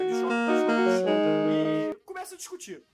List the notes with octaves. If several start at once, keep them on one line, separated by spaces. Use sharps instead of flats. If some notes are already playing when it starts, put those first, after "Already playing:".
Already playing: F#4
A#3
A#3
D#4 F#4
A#3
F#4
F#3
G#3 D#4
D#3
D#3
D#4